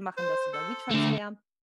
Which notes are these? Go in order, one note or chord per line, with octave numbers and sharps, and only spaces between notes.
C5
A4
D3 A3